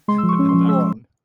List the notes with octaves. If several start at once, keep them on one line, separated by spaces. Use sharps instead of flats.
G#3 C6
E6
F3
C#6
C#4
C6
F3
G#3 E6